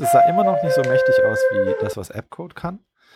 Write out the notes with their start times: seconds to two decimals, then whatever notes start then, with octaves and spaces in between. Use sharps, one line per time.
0.02 F5
0.43 D5
0.63 C5
0.84 C5
1.66 A#4
1.76 A4